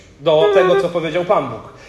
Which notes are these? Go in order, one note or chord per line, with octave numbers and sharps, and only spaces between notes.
G#4
G4
F#4
G4